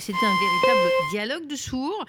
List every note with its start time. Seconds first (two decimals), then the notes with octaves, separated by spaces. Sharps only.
0.14 C6
0.63 C5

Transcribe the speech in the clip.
C'est un véritable dialogue de sourds.